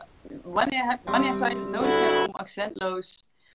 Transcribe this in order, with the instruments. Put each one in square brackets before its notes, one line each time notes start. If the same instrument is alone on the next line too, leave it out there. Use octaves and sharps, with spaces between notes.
[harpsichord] C3 G3 C4
[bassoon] D2 [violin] E4 F#4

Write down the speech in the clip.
wanneer, wanneer zou je het nodig hebben om accentloos